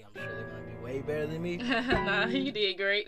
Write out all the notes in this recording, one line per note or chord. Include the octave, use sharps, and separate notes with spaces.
A1 E2 A#2 G4 C#5 D5
D3 F#3 G#3 F#4 G5 B5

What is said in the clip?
I'm sure they're going to be way better than me. nah, you did great.